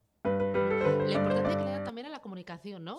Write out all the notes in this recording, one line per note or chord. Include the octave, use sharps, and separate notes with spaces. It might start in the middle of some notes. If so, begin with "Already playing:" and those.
G2 B4
B4
G3 B4
A4
C5
D3 B4
C5
G2 D5
C5
G2 D5